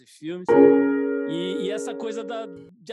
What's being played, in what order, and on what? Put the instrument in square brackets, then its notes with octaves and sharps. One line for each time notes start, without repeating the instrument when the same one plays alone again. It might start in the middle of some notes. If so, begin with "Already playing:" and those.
[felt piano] C#4 G#4 A#4